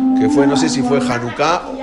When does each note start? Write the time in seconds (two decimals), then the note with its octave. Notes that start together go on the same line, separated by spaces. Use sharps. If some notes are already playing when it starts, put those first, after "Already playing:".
Already playing: C4
0.28 D4
0.40 C#4
0.52 C4
0.64 B3